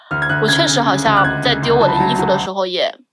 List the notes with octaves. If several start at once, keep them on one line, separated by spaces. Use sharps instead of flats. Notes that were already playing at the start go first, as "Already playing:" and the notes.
D2 F6
G#6
D2 F#6
C#3 G#6
C#3
C#3
D2
F#6
C#2 G#6
C#3
C#2
F#3 A5
B5
F#3 A5
F#3
A5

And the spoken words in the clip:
我确实好像在丢我的衣服的时候也